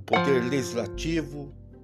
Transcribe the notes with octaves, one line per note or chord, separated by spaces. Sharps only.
F3 F#5